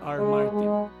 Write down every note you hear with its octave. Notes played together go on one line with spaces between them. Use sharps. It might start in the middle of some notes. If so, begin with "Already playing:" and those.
G#3
G#3